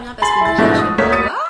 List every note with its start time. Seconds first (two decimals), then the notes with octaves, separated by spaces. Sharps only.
0.22 G#5 B5 C6 A6 C7 F#7
0.41 E4 A6
0.58 G#2 B2 F3 A3 D4 E4
0.79 D#6
0.98 D2 A3 A#3 C#5 B6
1.12 D#6 A6 C#7 D#7